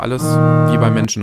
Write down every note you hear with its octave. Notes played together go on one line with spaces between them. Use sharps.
A#2 D#3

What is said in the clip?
alles, wie bei Menschen